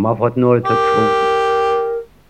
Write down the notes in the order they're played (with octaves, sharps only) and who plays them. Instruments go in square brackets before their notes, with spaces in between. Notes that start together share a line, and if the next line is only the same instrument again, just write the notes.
[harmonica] G4 [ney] A#4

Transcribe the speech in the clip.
vi har fått noe til å tro det.